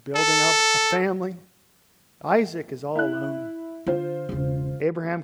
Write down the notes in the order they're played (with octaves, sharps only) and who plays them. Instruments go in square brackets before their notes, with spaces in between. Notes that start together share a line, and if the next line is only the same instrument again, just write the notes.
[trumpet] A4
[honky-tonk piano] E4 F#6
[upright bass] D3 [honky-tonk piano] F4 C5
[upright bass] E1 C#3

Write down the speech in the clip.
building up a family. Isaac is all alone. Abraham